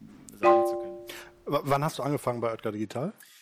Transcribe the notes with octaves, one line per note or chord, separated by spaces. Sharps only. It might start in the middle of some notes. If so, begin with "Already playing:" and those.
F4 D5 G5 C6